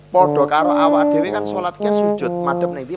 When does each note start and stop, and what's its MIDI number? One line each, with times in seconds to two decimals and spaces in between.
0.19 0.46 50
0.61 1.24 62
1.25 1.59 44
1.80 2.13 56
2.21 2.76 53